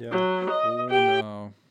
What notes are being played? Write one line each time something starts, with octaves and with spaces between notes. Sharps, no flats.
F#3
D#5
G4 G5